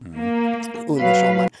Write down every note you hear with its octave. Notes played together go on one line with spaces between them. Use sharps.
A#3
F#3 B4 F5